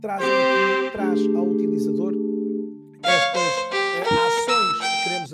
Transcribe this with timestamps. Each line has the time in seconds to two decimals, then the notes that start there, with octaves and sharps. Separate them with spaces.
0.20 C4 G4 C5
0.98 A3 D4 G4 G#4
3.04 C#5 F5
3.35 C5
3.71 G4
4.03 A#4
4.49 E6
4.81 G5